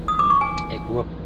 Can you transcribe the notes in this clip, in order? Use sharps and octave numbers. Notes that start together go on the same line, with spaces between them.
D#6
D6
C#6
G#5